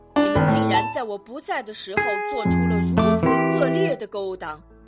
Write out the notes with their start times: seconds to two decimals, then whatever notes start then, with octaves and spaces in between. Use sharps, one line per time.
0.16 D4
0.35 G#1
0.48 A2
0.74 A5
1.97 G#4
2.45 F2
2.98 A3 D6
3.23 E3 C4 G4 A#4 C6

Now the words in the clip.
你们竟然在我不在的时候做出了如此恶劣的勾当！